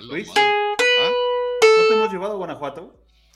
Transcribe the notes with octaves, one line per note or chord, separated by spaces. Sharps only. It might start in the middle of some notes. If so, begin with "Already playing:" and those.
G#4
B4
A4